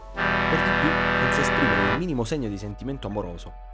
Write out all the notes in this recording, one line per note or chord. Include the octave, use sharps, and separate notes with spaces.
E2 B2 G3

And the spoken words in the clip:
Per di più, senza esprimere il minimo segno di sentimento amoroso,